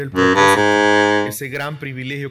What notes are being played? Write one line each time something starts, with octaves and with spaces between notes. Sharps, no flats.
F#2
G2
G#2